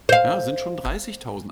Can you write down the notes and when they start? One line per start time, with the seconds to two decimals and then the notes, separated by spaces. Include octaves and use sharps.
0.09 C5 F5